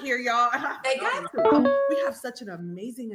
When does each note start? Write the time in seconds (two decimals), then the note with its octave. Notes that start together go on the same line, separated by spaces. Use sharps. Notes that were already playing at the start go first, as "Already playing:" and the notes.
1.38 E5
1.45 A4
1.52 D4
1.58 B3
1.65 C#5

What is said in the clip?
here, y'all. They got to. we have such an amazing